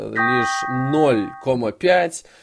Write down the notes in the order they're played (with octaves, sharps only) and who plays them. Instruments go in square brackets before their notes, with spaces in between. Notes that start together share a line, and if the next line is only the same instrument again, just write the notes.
[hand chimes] G5 C#6 D#6 G6 A#6 B6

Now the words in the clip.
лишь 0,5.